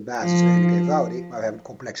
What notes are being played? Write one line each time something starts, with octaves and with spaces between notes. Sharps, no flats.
F3